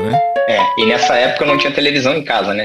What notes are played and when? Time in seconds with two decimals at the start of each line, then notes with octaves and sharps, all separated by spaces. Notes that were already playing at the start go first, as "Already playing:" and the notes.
Already playing: A4
0.13 F5
0.36 C#5
0.59 B5
0.81 A4
1.02 F#5
1.26 D5
1.48 F4